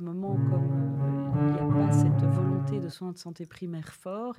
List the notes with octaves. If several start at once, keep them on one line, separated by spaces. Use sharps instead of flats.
A#2 C#3
C#3
D3
A2 D3
C#3